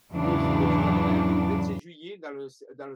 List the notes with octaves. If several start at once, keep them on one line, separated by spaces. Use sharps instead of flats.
E2 G#2 C#3 E3 F#3 D4